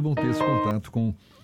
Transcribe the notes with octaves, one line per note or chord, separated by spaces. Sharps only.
D#3 D#4 D#5
C5 C6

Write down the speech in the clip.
vão ter esse contato com